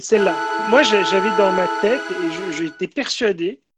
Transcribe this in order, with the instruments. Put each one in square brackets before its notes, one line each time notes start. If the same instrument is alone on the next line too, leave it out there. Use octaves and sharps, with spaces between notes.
[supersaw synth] E4 G#4 [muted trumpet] A4 [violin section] F#6